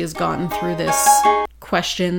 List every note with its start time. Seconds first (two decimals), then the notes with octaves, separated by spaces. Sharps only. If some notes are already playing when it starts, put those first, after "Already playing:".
0.15 D#4 G4 A#4 A#5
0.51 D#4 G#4 C5 D#5
0.87 D#4 A#4 C#5 G#5
1.06 G#5
1.23 D#4 G#4 C#6